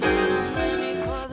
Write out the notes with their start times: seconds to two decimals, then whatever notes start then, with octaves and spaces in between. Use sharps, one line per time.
0.02 F#3 G3 D#4 F#4 G#4 A#4
0.56 E4 F#4